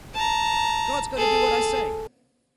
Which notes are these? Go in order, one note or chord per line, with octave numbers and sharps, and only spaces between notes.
A5 A#5
G#4 A4